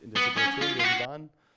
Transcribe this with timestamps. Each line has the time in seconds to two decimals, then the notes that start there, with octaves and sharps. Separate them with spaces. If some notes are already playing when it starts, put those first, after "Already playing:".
0.16 B3
0.38 C#4
0.62 F4
0.80 F4
0.84 F#4